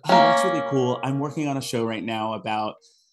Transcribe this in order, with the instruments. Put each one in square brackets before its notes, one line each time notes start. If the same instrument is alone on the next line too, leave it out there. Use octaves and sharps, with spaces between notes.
[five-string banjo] A#3 C#4